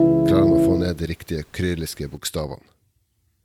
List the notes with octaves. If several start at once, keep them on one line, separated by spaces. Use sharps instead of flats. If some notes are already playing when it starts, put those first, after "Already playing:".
Already playing: C#2 C#3 E3 E4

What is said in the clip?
klarer han å få ned de riktige kyrilliske bokstavene.